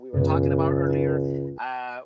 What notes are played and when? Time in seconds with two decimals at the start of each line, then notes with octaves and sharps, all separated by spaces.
0.14 C#2 F#2 B2